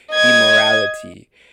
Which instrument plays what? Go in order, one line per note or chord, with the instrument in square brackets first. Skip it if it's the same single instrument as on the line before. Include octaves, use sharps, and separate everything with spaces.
[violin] D#5 G#6